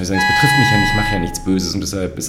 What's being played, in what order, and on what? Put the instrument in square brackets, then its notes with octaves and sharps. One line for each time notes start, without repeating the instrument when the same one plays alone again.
[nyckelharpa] G#5 B5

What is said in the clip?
Die sagen, es betrifft mich ja nicht, ich mache ja nichts Böses und deshalb ist